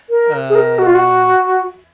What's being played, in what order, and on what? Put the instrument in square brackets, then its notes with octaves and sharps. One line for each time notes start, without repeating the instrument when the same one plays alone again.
[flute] A#4
G#4
A#4
F#4
F4
F#4